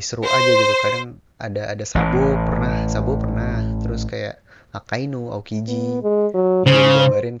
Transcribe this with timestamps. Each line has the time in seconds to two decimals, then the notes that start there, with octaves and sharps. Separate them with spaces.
0.24 C5
1.95 A1 A2 E3
5.68 B3
6.02 G#3
6.34 F#3
6.66 C#3 C5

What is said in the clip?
seru aja gitu. Kadang ada ada Sabo pernah Sabo pernah. Terus kayak Akainu Aokiji juga digambarin